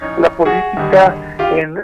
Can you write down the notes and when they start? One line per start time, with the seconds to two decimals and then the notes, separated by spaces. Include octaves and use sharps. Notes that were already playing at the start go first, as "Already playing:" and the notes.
Already playing: A#1 A2 C#4 D#4
0.45 F#4 G#4
0.77 D#2 D3 G3
1.39 F4 G4